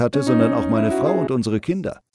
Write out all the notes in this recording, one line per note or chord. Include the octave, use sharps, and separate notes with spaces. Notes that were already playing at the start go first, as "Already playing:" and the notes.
C#4
D#4
C#4
E4
F#4
G#4